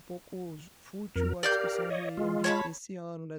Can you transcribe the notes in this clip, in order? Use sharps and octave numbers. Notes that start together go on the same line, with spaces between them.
F2 A#4
G4 A#4 D5 F5 G6
C#5 D#5
G#3 F4
C#5 A5 B5